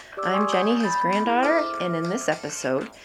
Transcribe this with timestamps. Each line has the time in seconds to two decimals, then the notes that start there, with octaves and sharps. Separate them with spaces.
0.17 G4 D5 D6 E6
0.33 D5 G#5 C6 C#6 D#6 G#6
0.83 B5 G6 A6
1.03 B3
1.25 E4 G#4
1.43 A4 C5 E5 D6 F6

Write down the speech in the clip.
I'm Jenny, his granddaughter, and in this episode,